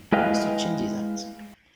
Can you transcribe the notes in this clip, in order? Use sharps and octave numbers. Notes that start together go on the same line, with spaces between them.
G#3 E4 B4 D#5 F5 G5